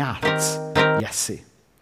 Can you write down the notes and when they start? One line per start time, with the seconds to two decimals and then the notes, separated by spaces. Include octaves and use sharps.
0.22 D#3 C4 G4 A#4
0.75 D#3 C4 G4 A#4